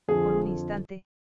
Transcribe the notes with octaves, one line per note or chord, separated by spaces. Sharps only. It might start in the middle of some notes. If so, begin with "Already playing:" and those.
F2 D3 F3 G#4